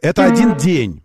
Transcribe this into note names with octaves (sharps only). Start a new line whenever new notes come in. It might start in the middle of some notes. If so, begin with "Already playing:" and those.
C#4
A#3
A3